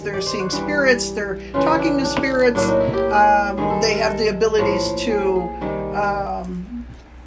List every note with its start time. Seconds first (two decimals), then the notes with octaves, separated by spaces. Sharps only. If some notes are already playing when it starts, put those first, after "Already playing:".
Already playing: G2 D#3 G#3
0.14 D5
0.27 C5
0.40 F#4
0.52 G2 E3 G3
1.54 C#3 E3 A3 F4
1.67 E4
1.79 D4
2.04 D4
2.55 A2 F#3 A#3 D4
2.68 D#4
2.80 E4
2.93 G4
3.57 G2 D#3 G#3 G#4
3.70 A4
3.82 A#4
3.95 A#4
4.07 A4
4.58 A2 F3 A#3
5.09 G#4
5.36 G#4
5.61 C3 D#3 G3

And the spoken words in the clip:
They're seeing spirits. They're talking to spirits. Um, they have the abilities to um,